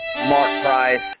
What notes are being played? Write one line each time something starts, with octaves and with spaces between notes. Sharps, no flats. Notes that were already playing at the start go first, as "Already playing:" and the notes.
Already playing: E5
D4 G4
G5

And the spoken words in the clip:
Mark Price,